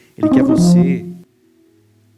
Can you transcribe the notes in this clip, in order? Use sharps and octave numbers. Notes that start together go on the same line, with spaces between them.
D#4
C4
C#4
D#4
F3